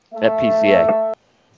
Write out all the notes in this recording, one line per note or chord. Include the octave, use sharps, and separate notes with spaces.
A3 E5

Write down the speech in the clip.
at PCA.